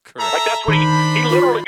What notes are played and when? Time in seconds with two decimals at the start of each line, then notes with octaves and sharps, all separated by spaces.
0.19 A4 E5 A#5
0.68 D#3 D4 C5 B5
1.30 F4